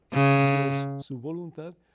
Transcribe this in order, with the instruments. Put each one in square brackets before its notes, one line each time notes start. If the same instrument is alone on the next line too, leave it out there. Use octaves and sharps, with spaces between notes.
[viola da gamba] C#3